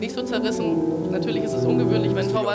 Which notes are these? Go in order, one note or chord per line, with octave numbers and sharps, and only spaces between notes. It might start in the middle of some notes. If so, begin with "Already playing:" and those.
Already playing: F#3 G3 A3
C4
B3
B3
A3
F#3
E3
D#3
D#3
E3
F#3
E3
D#3
C3
B2
E3
F#3
G3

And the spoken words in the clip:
nicht so zerrissen. Natürlich ist es ungewöhnlich, wenn Hast Torwart.